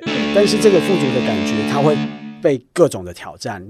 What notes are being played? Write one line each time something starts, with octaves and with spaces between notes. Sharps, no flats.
A3 D4